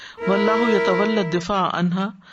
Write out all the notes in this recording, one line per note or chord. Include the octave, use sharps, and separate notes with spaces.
E4 A#4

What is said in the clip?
وہ اللہ یا طول دفاع انہا